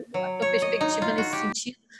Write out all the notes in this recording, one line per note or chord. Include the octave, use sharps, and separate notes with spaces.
F#3
C#5
D#5
D#4
F4
F#4
G4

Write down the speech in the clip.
a tua perspectiva nesse sentido.